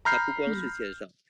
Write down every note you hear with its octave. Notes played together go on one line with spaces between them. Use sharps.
A#5 B5 F6 G6 C7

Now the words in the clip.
它不光是线上，